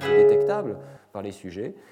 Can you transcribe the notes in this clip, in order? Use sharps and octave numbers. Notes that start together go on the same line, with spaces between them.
C#3 G#4 B4 E5 F#5